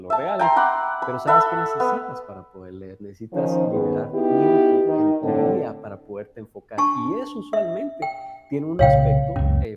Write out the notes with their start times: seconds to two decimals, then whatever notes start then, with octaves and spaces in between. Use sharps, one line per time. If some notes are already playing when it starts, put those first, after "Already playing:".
0.10 E5 A5
0.39 G5 A#5 C6
0.56 F#5 B5 D6
1.02 B5
1.27 A4 E5 F#5 B5
1.80 B3
3.33 D#3 F3 C#4 D#4 C5
3.71 D#2 D#3 B3 C#4 G#4 B4
4.14 B3 D#4 E4 F#4 G4
4.86 D#3 D#4
5.22 A2 D3 C4
6.78 D4 A5 C#6
7.53 E5
8.02 G5
8.79 C2 A#2 C#3 C#5 F5 G5
9.36 F#1 C#2 C#4